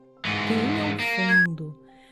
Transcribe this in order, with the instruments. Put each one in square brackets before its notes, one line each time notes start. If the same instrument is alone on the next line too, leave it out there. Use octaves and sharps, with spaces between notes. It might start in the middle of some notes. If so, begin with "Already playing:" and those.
[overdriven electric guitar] G#2 E3
A#3
[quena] G#6